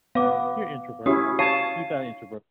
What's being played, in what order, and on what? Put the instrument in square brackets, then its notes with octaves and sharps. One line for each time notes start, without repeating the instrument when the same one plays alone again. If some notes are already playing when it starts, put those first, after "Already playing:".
[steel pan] B3 [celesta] F5 D6
[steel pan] C#4 E4 [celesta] F#4 G4 D#6
[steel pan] C#5 A5 [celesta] F5 C7 D#7